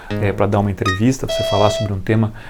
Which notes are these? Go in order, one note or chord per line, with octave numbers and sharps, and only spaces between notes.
G#2
D#6 A#6
E5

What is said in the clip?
é, para dar uma entrevista, você falar sobre um tema